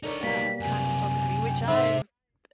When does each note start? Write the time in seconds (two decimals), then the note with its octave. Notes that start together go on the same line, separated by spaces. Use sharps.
0.03 D4 D#4 A4 A#4 C#5
0.23 B2 G3 A#3 B6
0.60 F#2 C3 G#5
1.47 G5
1.68 G#2 C3 C4 A4 C5 E5